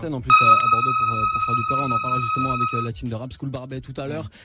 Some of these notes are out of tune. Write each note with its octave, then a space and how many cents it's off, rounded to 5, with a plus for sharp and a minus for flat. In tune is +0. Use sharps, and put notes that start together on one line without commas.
D#6 +35